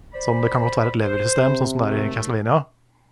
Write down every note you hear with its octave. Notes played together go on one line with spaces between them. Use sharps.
C5 D5 B5
C5
C3
D#2 A3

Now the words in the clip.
Sånn, det kan godt være et level-system, sånn som det er i Castlevania.